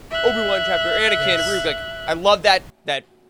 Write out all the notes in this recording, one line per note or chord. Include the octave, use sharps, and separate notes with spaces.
E5 F#6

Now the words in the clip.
Obi Wan chapter, Anakin, Yes. Rook. Like, I love that that